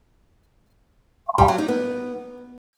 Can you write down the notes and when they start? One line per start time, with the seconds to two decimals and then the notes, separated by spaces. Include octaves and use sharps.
1.38 G3
1.48 F#3
1.58 D#4
1.68 B3